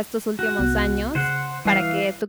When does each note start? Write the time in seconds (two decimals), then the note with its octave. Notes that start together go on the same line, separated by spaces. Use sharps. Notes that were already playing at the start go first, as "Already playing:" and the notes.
0.39 F#4
0.59 C2 B3
1.15 C#3 C5 F#5
1.65 E3 G3 F5